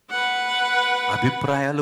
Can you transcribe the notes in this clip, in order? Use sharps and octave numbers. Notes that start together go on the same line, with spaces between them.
B4 F#5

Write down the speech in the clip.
అభిప్రాయాలు